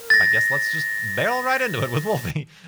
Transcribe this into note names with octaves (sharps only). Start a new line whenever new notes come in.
A6 A#6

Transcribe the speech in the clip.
I guess let's just barrel right into it with Wolfie.